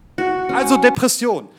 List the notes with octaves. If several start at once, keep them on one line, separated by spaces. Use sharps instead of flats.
F#4
C#4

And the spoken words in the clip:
Also Depression.